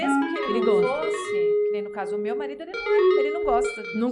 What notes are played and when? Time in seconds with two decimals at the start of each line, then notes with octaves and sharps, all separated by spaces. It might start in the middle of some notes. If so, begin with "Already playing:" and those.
0.03 C#4
0.22 E4
0.36 G#4
0.43 F#4
0.62 G#4
0.83 A#4
1.02 G#4
1.14 F#4
1.25 G#4
2.74 A#4
2.86 G#4
2.99 F#4
3.11 G#4
3.65 A#4
3.85 A#4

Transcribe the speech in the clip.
mesmo que ele, Ele não gosta. fosse, que nem no caso o meu marido, ele não, é, ele não gosta. Não